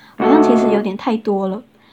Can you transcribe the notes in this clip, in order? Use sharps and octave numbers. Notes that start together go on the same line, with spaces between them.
C#2 A3 F#4 A4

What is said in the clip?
好像其实有点太多了，